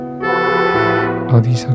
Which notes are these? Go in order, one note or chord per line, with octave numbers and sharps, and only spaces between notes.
F3 F#4 G4 A4 B4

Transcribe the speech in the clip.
어디서